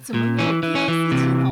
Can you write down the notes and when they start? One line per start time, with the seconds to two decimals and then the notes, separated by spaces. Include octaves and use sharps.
0.14 A#2
0.39 E3 C#4
0.63 E3
0.75 C#4
0.88 E3
1.11 C3